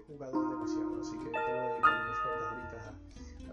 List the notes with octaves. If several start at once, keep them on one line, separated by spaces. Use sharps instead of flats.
D#4 F4
A#4 D#5 A5
D#6 F6 A6